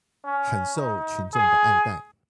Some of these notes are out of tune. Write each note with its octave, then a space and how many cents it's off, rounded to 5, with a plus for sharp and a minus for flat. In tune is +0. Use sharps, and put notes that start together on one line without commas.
C#4 +15
D#4 +35
G#4 +15